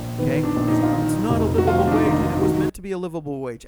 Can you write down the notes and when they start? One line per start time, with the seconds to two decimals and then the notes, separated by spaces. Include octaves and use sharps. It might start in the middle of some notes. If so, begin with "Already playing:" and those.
Already playing: A#1
0.19 D#3 B3
0.43 D4
0.56 A#1
0.68 D#4
0.83 F4
0.93 D#3 D#4
1.30 F1
1.58 F#4
1.67 F3 F4
1.87 D4
1.92 D#4
2.04 G#1
2.17 D#4
2.41 D#3 F#4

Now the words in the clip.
Okay? Cuz it's not a livable wage and it was meant to be a livable wage.